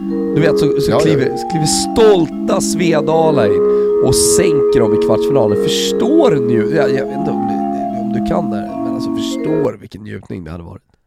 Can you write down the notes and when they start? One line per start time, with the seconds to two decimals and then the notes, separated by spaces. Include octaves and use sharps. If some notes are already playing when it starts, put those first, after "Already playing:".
Already playing: G3 C#4 E4
0.10 A#4
0.30 G#4
0.43 G#4
0.56 G4
0.70 A#3 F4 G#4
1.10 A#4
1.19 G5
1.30 G5
1.39 G#5
1.49 G3 C#4 E4 G5
1.82 F5
1.90 E5
2.29 G#3 C#4 E4
2.83 A#4
2.96 C5
3.09 G3 C4 F4 A#4
3.22 G#4
3.36 G#4
3.89 A#3 E4
4.29 G#4
4.69 A#3 E4
5.48 G3 C#4 F4 A#4
5.88 G#4
6.28 G#3 E4
6.68 G#4
6.82 E5
6.94 F5
7.08 G#3 C#4 F4 G#5
7.21 G5
7.34 G5
7.48 F5
7.61 F5
7.74 E5
7.87 G#3 E4 F5
8.67 A#3 C#4 E4 E5
9.31 C5
9.39 A#4
9.47 A#3 F4 G#4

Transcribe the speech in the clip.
Du vet så, så Ja, ja. kliver, kliver stolta Svedala in och sänker dem i kvartsfinalen. Förstår nu, jag, jag vet inte om, det, om du kan det, men alltså förstår vilken njutning det hade varit.